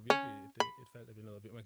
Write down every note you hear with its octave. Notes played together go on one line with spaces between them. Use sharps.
C#4
B5